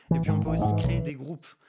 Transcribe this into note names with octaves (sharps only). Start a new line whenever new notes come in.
A1 E3
G#2 D#3
A1 E3
G#3
G#2
E3
B1